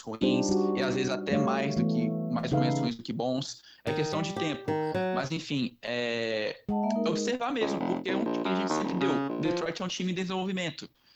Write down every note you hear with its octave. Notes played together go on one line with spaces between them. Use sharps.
G3 D4 D#4 F4 G4 C5
G3 F#4
G3 A3 C#5 F5
E3 A3 B3
C#3 D#4 A4 B4 E5 F5
D#3
G3
G4
D#3
F#3
G#3 D#5 F#5 A5
A#3 E5
D#4 A#4
C#2
F1
C2
A#1
F#2
D#2
D#1
C#3
A#1
F3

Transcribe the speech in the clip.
ruins, e às vezes até mais do que mais momentos ruins do que bons. É questão de tempo. Mas enfim, é, observar mesmo, porque é um que a gente sempre deu. Detroit é um time em desenvolvimento.